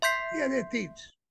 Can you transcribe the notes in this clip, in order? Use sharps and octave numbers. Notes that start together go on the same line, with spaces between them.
E5 C6 G6 B6 C7